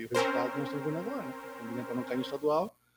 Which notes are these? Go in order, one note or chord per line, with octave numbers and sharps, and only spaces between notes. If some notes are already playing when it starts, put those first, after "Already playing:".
C4 C#4 A#4 C5